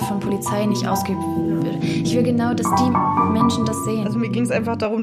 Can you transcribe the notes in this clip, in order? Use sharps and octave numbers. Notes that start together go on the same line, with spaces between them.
C#2 G5 B5
C#2
B2 B5 D6
G3
F#1 G5 B5
E3
E2
C#3
A1
A1
G2
F#3
C#6
G1 G5 B5
G1 A5 C#6
F#2 B5 D6
C#3 B5 D6
C#2
C#2
B2
G3
G1